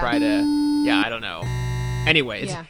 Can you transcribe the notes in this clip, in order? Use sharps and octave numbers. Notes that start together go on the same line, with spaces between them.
D4
A#1 B2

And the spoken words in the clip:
try to. Yeah, I don't know. Anyways, Yeah.